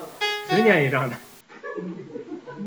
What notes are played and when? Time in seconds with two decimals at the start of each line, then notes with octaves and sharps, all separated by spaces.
0.21 G#4
0.49 F#4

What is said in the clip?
十年以上的，